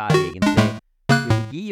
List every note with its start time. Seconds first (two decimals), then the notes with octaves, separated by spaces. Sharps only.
0.10 D#3 F#4
0.42 G#3 D4
0.57 A2 G#3 A3
1.09 C#3 A#3 F#6
1.30 A2